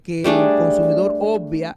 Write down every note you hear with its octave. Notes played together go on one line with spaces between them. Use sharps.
G3 A3 D4 G#4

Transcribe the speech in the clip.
que el consumidor obvia